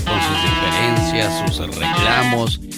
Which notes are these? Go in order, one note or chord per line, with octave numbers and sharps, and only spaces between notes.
F3
E3
D#3
E3
E3
F3
A#3
B3